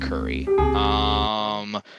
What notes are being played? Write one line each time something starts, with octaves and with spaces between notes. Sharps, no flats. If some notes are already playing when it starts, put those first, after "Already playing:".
Already playing: C#2 C#3 G#3 C4
G4
C#2 C#3 G#3 C4 G#4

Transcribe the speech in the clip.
Curry. Um,